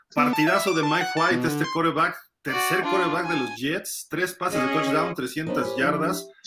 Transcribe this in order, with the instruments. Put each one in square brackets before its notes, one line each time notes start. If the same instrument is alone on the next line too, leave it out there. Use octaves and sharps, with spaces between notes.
[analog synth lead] B3
A5
E5
D6
A5
F#5
A5
B2
D3
C6
[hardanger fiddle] F#4 D5
D4 F4
G#5
[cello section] C#4 G#4 D#5
[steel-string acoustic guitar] B3 D4 D#4 [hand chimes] A#4 C5 C#5
[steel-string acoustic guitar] G4 G#5 [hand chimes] B5
[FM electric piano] F3 D4 E4 [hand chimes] G4 [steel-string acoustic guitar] E5